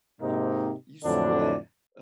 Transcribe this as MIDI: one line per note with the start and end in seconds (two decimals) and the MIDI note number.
0.21 0.72 44
0.21 0.72 48
0.21 0.72 58
0.21 0.72 60
0.21 0.72 63
1.03 1.57 41
1.03 1.57 45
1.03 1.57 50
1.03 1.57 52
1.03 1.57 54
1.03 1.57 62